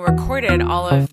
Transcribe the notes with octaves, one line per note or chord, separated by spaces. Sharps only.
E2 F#4
E2 F4
C#3